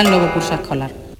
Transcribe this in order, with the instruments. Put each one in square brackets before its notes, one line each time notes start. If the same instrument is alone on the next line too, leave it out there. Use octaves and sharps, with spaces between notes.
[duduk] E3 [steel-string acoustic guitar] F#3 G3 [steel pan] D5 F5 [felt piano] D#6 C7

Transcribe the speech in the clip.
al nuevo curso escolar.